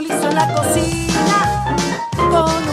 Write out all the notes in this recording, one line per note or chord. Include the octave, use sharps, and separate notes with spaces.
B1 A2 F3 A#3 D#4 G5
A5
G#5
F5
B1 A2 F3 A#3 D#4 G5
B1 A2 F3 A#3 D#4 G#5
G#5
A#2 F3 C#4 A5
A#5
A#2 F3 G#3 C#4 C6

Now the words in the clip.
liso en la cocina, con